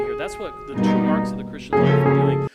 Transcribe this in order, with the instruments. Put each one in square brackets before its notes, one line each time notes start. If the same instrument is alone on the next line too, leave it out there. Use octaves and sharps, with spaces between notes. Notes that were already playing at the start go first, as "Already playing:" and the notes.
Already playing: [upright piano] G#4
[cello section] B2 G3 A#3 D#4
[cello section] C#3 F3 A#3 C#4 [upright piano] G#4
[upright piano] A4
G#4
A4